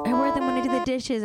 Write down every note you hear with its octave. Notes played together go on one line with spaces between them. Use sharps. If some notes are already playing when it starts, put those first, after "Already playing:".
Already playing: D3
E4
F4
F4